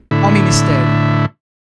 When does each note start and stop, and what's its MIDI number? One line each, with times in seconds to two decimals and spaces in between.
0.11 1.26 45
0.11 1.26 50
0.11 1.26 64